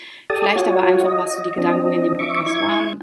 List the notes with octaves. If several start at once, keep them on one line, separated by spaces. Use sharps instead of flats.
G4 A4 D5 A5 D#6
F4 F#4 C#5
D#5
F3 C4 D4 D#5
E5 C#6 D6
E4 C#6 G#6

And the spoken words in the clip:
Vielleicht aber einfach, was so die Gedanken in dem Podcast waren.